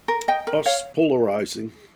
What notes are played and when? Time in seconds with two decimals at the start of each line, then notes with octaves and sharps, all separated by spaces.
0.08 A#4
0.28 D#5 G5
0.47 A#4
0.66 C#5 F5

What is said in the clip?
us polarizing,